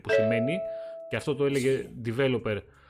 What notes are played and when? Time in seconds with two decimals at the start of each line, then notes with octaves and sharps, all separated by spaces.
0.09 A4 C#5 E5